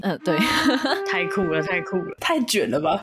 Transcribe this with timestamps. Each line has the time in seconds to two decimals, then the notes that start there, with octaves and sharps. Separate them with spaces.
0.22 D#4
0.87 G4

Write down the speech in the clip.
嗯、呃，对，太酷了，太酷了，太卷了吧？